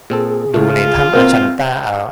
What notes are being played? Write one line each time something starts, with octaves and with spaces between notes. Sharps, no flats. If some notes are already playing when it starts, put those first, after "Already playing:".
A#2 C4 G#4 A4
C#2 A3 F4
B2 A#3 C4 A#4 C5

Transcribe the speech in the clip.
ดูในถ้ำอาชันตาอา